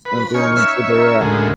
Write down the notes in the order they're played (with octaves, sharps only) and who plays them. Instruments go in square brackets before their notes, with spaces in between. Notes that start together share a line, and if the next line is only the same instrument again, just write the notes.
[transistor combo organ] B4
[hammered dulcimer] C#4 D#4 [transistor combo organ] C#5
[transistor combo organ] C#5 E5
[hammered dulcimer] D#4 A#4
[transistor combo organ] D2 A2 G#3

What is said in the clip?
No tienen ni puta idea.